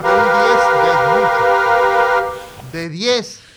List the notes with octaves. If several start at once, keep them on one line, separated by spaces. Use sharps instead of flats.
G4 A#4 B4 F5